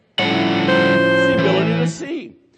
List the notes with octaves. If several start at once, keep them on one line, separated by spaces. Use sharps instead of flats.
A2 D3 F3 G3 C#4 F#5
C5
E3